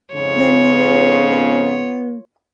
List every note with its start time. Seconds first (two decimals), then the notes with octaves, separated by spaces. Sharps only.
0.14 F2 G#2 C#3 F4 C#5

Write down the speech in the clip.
del nivel del nivel